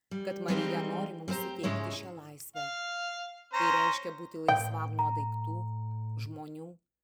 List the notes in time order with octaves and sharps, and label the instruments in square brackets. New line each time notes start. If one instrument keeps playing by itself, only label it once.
[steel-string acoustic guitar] G3
E3 G3 G#3 C4 D#4 F4
G3 C4 G4 C5 A#5
G#2 C#3 G#3 E4 C#5
[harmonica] F5
C#4 C5 A#5
[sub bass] A2 [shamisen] G5
[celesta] A#5